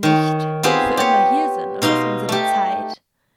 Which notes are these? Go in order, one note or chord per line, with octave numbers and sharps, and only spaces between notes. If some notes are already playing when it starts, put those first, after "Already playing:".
D#3 C#5
B3 C4 F4 G4 G#4
G4 C#5
B2 D#4 F5 C6
A3 G4